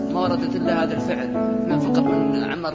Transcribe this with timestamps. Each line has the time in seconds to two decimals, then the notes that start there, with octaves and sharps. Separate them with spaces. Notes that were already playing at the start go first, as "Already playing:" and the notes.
Already playing: B2 A3 C#4 D4 F#4
0.25 B2
0.61 A3 E4
0.97 B2 B3
1.34 A3 E4
1.70 D3 D4
1.79 C#4
1.89 B3
1.98 C#4
2.06 A3 E4 G#4